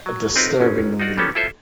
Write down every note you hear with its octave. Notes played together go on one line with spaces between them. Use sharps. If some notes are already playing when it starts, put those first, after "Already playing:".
F#3
C4 D#4 F4 F#4 A#4 B4
G1 C#4
D#4 F4 F#4 D5
G3 A#3 B3 C#4 A4
E4 F4 A4 C5 E5